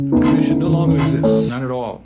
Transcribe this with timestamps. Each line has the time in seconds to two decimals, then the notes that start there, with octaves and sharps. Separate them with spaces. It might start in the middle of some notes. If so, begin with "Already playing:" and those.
Already playing: C#3
0.12 A3 B3 D#4
0.30 C#4
0.50 E4
0.68 D#3
0.87 C#4
1.05 E4
1.23 A3 C#4 A4